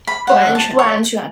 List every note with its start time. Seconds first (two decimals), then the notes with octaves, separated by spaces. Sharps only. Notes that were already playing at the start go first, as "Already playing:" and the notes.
0.07 B5
0.27 F#5
0.55 A5
0.79 C#5